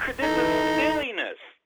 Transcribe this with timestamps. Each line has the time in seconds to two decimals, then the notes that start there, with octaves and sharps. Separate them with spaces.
0.22 E3 D#4 A4